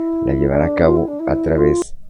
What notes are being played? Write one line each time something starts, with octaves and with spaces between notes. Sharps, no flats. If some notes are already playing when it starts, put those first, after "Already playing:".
Already playing: E4
D4
F4
E4
D4
E4
F4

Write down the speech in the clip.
la llevará a cabo a través,